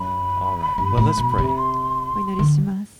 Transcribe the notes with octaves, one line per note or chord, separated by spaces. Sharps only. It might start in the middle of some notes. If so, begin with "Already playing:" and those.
Already playing: F#2 B5
G2
A2
B2
C3
C6
D3